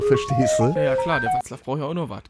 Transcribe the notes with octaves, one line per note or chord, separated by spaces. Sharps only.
G#4
C#6
F5
D#5
G#5
C5
A#5
G6
F#5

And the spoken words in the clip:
Verstehst du? Ja, ja, klar, der Watzlaw braucht ja auch noch was.